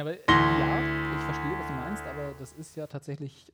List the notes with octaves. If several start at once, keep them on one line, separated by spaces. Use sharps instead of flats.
D2 E3 C6 A#6 G7